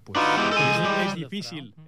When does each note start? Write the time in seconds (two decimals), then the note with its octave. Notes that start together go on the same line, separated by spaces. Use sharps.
0.15 D4 D#4 F4 F#4 B4
0.37 G#3 B3 E4 G4 G6
0.52 A4 G#5
0.84 G3